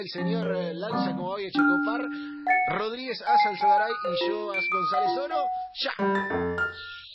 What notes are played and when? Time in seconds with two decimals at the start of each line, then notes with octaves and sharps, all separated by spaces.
0.18 F3 C#4
0.42 A#4 C#5
0.90 D#3 F#3 G3 A#3 C4
1.55 D4 F6
2.47 F#5 A6 C#7
3.27 G#5
3.40 C7
3.61 G#5
3.78 F#6
3.90 D#6
4.05 C5
4.21 F4
4.54 D7
4.72 D#6
4.94 F#5
5.06 F4
5.31 F#5
5.99 G3
6.15 A6
6.30 F2
6.58 F6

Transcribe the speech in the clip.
El señor eh, lanza como Babi Echecopar. Rodríguez hace Alzogaray y yo as González Oro. ¡Ya!